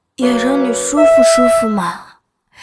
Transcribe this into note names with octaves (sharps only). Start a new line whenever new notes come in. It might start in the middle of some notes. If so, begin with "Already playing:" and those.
F#2 A#3 C#4 B4 C#5
E5